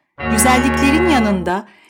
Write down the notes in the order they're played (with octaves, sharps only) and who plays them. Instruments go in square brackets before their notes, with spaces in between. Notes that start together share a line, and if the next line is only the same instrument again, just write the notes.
[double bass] D#2 [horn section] C#3 F#3